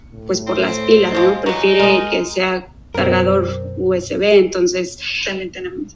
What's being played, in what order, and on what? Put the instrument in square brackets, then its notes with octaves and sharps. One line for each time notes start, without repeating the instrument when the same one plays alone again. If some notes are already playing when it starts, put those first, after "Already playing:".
[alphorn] A2
[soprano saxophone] C4
[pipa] F3 G#3
[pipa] F#3 G#3 [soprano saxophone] D#4
[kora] G#3 D#5 [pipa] A#4
[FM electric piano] F#2 B2 [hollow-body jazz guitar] C4 A#4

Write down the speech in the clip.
pues por las pilas, ¿no? Prefiere que sea cargador USB, entonces también tenemos.